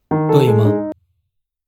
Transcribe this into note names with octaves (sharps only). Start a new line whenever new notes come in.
D#3
A4
G#3
D#4